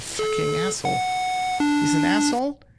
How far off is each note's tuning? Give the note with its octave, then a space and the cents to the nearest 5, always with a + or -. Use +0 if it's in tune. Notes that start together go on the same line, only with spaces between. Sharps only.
A4 -35
F#5 -5
D4 -5